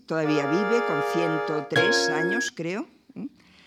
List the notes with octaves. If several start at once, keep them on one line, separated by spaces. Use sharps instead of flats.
G#4 A#4 D5 F5
C#4 F4 A#4 G#6